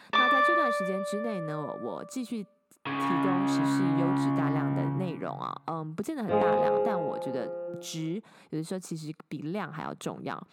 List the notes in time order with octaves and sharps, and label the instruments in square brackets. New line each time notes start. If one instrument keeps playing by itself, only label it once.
[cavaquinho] D5 D6
[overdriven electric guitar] C#2 C#3
[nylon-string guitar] F3 G#3 G#4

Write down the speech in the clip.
那在这段时间之内呢，我，我继续提供持续优质大量的内容啊，嗯，不见得很大量，但我觉得质有的时候其实比量还要重要。